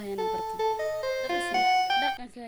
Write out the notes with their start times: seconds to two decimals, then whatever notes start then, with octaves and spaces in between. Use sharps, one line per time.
0.18 A4
0.59 A4
0.79 D#5
1.03 C5
1.29 F4
1.54 F#5
1.90 G5